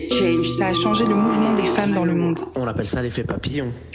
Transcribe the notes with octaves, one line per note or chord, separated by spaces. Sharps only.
B2 B4 D6
B1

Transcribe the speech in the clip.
Ça a changé le mouvement des femmes dans le monde. On appelle ça l'effet papillon.